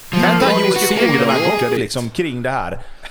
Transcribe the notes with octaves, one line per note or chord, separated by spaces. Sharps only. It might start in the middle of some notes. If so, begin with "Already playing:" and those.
F3
B4
F#4
A#3
G#4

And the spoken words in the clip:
Hur Kan har diskussionerna gått liksom, kring det här?